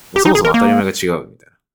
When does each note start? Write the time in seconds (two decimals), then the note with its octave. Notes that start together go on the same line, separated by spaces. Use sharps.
0.16 G4
0.25 D#4
0.35 G#4
0.45 A#4
0.54 A#3